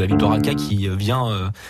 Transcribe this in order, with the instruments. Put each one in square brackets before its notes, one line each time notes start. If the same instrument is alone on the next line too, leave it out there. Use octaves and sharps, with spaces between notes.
[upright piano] D2